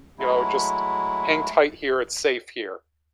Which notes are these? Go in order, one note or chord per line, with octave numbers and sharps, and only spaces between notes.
F#3 G#3 A3 E4